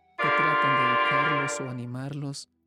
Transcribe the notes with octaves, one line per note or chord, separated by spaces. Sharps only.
D3 F4 G4 A#4 D5